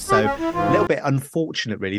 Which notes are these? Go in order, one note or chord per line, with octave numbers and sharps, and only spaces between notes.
G4
C#4
E4
G#2 E3 F4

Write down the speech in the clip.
So a little bit unfortunate, really.